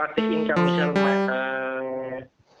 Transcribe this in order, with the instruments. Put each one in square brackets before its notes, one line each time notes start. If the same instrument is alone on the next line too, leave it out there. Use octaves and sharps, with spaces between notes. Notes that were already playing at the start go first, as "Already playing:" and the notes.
[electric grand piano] A3
F3
G3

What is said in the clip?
active income misal eh,